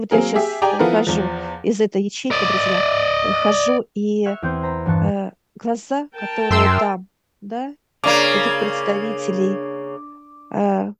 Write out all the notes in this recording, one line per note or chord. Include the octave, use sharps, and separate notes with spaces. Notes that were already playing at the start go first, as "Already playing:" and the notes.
F#3 A#3 C4 G#4 A#4
G4 G#4 E5
G4 G#4 D5 G5 G#5 A#5
F3 B3 E4 F4 A4 A#4
E2 F3
D5 D#5
E5 F#5 C#6 F6 G#6
E2 C4 G6
C5 A#5 B5
G2 E3 F#5 A5 C#6
A#4 G5 A5
F#2 E5 C6 E6
C#3 A#3 D4 D6